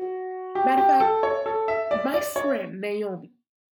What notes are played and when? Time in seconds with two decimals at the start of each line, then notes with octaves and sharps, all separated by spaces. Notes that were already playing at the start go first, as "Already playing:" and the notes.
Already playing: F#4
0.55 G4
0.78 G4
1.00 A4
1.23 C#5
1.46 A4
1.68 E5
1.91 D5
2.14 D5
2.36 C#5